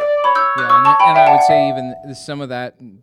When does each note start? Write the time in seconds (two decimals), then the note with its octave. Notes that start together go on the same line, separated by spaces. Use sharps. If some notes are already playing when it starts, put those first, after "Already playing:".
Already playing: D5
0.24 C#5 B5 D6
0.35 E6 G6
0.58 D6 F#6
0.69 C#5 C#6 E6
0.85 A5 C#6
1.00 G5 B5
1.15 D5 E5 G5
1.26 F#5 A5
1.38 F#5
1.49 E5